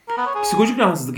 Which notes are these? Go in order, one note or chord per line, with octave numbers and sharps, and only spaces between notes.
A#4
B3
C#5
G#4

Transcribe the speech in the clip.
Psikolojik rahatsızlık